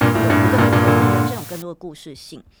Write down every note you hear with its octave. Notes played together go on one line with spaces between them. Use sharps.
G2 A#2
A2
G2
A2
G2 A#2
G2 A#2
A#2 D3
A#2 D3